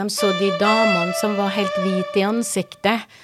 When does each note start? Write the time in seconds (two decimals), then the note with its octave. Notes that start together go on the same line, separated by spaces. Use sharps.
0.18 D5
0.64 E5
1.09 D5